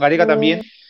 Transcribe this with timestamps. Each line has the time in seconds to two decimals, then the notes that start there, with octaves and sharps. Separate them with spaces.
0.16 A3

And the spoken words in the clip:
Gareca también,